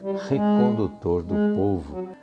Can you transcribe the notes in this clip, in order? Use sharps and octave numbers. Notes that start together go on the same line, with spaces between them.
G3
G#3
G#3
F#3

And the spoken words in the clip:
recondutor do povo